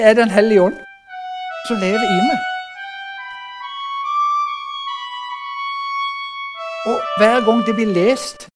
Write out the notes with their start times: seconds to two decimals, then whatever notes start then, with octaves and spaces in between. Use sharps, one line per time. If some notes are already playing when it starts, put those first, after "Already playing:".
0.24 G5
1.08 F#5
1.50 E5
1.93 F#5
2.76 G5
3.19 B5
3.62 C#6
4.04 D6
4.46 C#6
4.88 B5
5.30 C#6
6.57 E5
6.99 D5
7.84 D5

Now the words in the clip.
er Den hellige ånd som lever i meg. Og hver gang det blir lest,